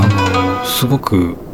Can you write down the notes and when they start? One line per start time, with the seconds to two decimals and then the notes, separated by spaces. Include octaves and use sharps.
0.02 C4
0.10 C#4
0.18 B4
0.26 A#3
0.34 B3